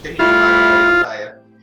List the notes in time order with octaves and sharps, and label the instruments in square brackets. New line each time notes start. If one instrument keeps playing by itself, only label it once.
[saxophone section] G3 A3 E4 [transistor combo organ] F4